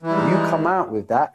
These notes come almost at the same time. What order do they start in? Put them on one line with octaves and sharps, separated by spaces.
E3 E4 G3 G#3 D#4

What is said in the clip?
You come out with that.